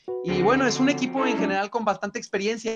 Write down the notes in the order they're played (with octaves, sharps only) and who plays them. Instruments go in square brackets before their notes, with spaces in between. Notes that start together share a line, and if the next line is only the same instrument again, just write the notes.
[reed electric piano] F#4 B4
[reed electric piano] D2 D4 G#4 [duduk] D3 [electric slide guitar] F3 C4 F#4
[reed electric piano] C5
[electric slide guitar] C#4 D#4 E4 [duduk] A4
[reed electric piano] F#3 G#3 C4 [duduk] D4